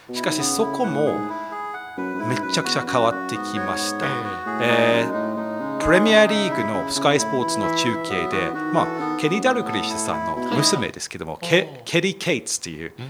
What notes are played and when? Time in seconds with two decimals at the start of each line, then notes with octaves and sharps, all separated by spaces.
0.09 B2
0.16 E4
0.24 D#3
0.38 C#3 B3
0.61 E4
0.83 A2 F#5
1.06 G#2 G#4
1.29 E4
1.51 G#4
1.74 F#5
1.97 F#2 B4
2.14 F#2
2.19 G#2 E4
2.42 F#2 B4
2.64 E2 F#4
2.87 F#2 F#4
3.11 F#2 F#4
3.32 G#2 B3
3.56 C#5
3.78 B3
4.01 F#4
4.24 F#4
4.46 A2 G#4
4.69 A2 D#4
4.91 F#2 G#3
5.14 A2 D#4
5.37 A2 D#4
5.60 C#3 G#3
5.82 D#3 G#4
6.05 C#3 D#4
6.28 E5
6.51 E4
6.72 C#3 E4
6.95 C#3 E4
7.18 A2 E4
7.41 E3 E4
7.63 E3 E5
7.86 E3 E5
8.09 F#3 B3
8.32 E3 F#4
8.54 D#3 F#4
8.76 E3 A4
8.99 D#3 B3
9.22 B3
9.30 F#2
9.44 A2 B3
9.67 A4
9.90 E4
10.12 E4
10.36 B2 E4
10.50 G#2
10.58 D#5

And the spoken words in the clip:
しかしそこもめちゃくちゃ変わってきました、えー、えープレミアリーグのスカイスポーツの中継で、まあ、ケニー・ダルクリッシュさんの娘ですけども、はいはい、ケケリー・ケイツという、